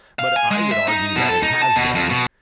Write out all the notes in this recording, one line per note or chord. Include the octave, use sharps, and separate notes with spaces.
F5
G#5
G#3
E5
D#4
B2
A4
D#4
A5
B2
F2
B2